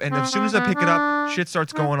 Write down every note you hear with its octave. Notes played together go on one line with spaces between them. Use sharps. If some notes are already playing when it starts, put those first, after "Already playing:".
C4
C4
B3
D4
D#4